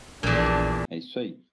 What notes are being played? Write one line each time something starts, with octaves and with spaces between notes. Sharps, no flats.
A#1 E2 A#2 D4